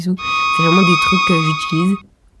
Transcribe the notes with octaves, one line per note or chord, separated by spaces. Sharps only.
C#6 D#6